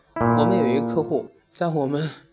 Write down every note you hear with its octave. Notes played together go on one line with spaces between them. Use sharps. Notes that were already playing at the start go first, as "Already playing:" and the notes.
A#2 E4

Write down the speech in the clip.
我们有一个客户，在我们